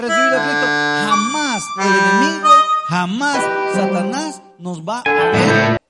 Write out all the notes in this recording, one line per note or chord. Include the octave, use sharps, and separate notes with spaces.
E4
D3
D6
G3
D#5
E4 G4 B4 D#5 B5
F#3 G3 C5
D3 G#5
D4 A4 G5
C#2 A2 F3 A#3 F#4
A2 C5 G6
A#2 D5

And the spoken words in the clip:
recibido a Cristo, jamás el enemigo, jamás Satanás nos va a ver